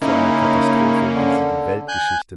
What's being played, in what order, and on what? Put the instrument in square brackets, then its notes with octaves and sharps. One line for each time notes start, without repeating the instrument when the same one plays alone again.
[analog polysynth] C#3 A#3 C#4 [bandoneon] D#4 E4
[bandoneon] D3
G#5 F#6 G6